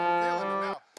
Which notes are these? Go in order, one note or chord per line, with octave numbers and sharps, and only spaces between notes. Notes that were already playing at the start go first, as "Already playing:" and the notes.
Already playing: F3
G3